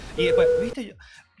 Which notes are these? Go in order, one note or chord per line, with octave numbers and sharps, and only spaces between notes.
A#4
B4